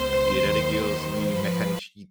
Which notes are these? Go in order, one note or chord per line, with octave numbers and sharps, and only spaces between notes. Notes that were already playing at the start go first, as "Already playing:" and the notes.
Already playing: C#2 B2 C5
D#2 D#3
G#2 F3 B4